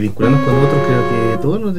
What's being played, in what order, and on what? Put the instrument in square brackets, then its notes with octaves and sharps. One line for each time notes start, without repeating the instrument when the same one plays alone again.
[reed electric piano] C4 [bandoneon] C#5
[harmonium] F#3 F4 [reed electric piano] G#4